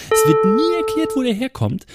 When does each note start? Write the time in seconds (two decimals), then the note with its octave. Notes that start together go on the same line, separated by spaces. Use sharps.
0.11 A4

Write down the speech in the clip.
Es wird nie erklärt, wo der herkommt.